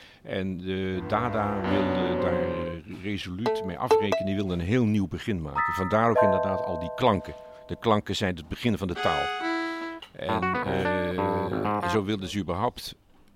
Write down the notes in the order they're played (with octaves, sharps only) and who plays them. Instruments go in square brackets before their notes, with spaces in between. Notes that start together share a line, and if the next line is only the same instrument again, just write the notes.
[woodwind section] C#2 G2
[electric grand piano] F#2 B3 D4 [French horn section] C3 F#3 C#5
[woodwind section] C5
[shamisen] A3
A4
E5
[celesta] A#5 D#6 E6 A6 B6
B4 D#5 E5 A5 C6 G6
[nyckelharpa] G#4 F#5
E4
[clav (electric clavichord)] A2
F#4
B3
C2
D4
G2
G#1
G#2
F3